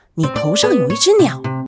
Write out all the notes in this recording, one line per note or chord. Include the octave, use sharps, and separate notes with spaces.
C4
D5
B3
C#5
C3
C3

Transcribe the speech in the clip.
你头上有一只鸟，